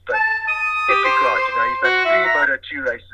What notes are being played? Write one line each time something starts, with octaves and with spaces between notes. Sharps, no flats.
A5
D#6
G4
C5
C5
F#4
E5
A#5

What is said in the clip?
But epic ride, you know, he's done three Moto two races.